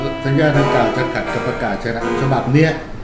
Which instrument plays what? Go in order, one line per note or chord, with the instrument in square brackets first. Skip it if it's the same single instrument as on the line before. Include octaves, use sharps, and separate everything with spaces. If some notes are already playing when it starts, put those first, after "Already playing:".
Already playing: [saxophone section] E4
B2 G#3 B3
D#3 G3 A#3
A#2 F3 G#3 B3